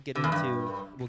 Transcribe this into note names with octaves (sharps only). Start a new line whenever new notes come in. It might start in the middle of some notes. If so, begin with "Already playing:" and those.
D3
E2
G2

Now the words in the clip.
get into. We'll